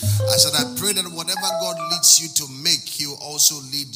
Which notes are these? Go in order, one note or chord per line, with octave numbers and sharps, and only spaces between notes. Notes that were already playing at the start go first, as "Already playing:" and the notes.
G#2
C5
B3
E7
G#5
E5
D6
F5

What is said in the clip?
I said, I pray that whatever God leads you to make, He will also lead